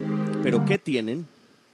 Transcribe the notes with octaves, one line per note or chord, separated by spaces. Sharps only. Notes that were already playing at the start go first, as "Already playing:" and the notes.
Already playing: D#3 G#3 C4 G4
D3 G3 A#3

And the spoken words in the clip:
Pero ¿qué tienen?